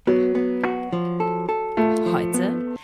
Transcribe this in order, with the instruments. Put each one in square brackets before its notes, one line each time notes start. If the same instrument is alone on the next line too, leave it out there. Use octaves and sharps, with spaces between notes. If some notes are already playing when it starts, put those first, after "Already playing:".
[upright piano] F#3 [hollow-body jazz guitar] B3
[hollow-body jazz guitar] B3
F#4
F3
A4
A4
[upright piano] A3 [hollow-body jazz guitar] F4
[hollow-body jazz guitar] F3
B3